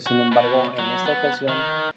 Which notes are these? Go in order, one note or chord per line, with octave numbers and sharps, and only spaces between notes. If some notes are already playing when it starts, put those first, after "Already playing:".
F#4
B2
F#3
B3
D#3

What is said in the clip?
Sin embargo en esta ocasión